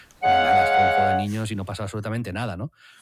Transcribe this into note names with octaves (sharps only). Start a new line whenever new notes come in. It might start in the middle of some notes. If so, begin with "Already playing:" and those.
G#3 C#5 F5 F#5